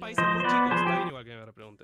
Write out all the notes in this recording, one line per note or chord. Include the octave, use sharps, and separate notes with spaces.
F3 C5 D#5
C5
B3 B4 D5
F3 G#4 C5
G4